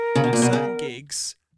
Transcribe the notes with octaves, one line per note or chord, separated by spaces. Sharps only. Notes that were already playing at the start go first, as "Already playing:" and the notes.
Already playing: A#4
C#3
B2
A#2
B2
C#3